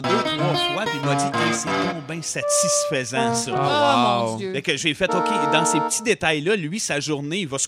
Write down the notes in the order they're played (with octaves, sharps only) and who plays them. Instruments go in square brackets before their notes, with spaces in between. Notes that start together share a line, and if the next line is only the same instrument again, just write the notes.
[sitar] A#2
D#4
D3
F4
A#4
C#3
A2
F#2
[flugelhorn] D5
A#3
F#4
[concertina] A#3 D#4 A4 A#4